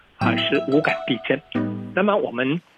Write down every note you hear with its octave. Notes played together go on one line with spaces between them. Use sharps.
A2 F#3 B3 E4 G5
E5
E5
E5
F#5
E5
A2 G3 B3 D#4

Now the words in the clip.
啊是无感地震，那么我们